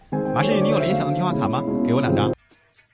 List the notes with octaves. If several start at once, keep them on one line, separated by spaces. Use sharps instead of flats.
D#3 G#3 C4 G#5
G5
C#5
D3 F#3 A3 D5
C#5
C5
E5
D3 F#3 A3 F5
B2 G#3 C#4 E4
B2 G#3 C#4 E4
C3 D#3 G#3 C4 F4